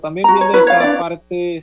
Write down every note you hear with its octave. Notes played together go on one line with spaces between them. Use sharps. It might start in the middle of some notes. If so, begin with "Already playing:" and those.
F#4 A#5
C#5
E4 B4
C#5 F5
D4 D5